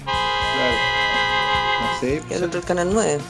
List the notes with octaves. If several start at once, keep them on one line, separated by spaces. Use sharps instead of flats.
G#4 C5 B5